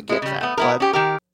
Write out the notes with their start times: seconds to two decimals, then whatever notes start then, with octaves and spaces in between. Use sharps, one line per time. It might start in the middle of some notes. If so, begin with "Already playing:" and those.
0.09 G#3 E4
0.22 C#3 G3
0.41 A3 B3
0.57 B3 E4 A#4
0.80 C#4 G4
0.93 D#3 G4 A#4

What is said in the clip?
get that. But,